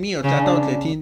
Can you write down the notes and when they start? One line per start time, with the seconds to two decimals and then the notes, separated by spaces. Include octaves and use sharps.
0.23 C#3 C#4
0.39 D4